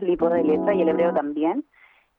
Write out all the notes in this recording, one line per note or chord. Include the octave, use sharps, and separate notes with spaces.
F#3 B3 E4
C#4 F#4
F#3
E4 G#4
F#3 E4 G#4
F#4 B4
F#3